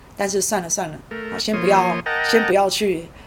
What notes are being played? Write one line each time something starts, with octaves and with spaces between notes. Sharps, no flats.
A3 A#4
F3 A#3 C#5 C6 D#6
A#4 D#5 F#5 G5 A5 A#5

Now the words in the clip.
但是算了算了，好，先不要，先不要去，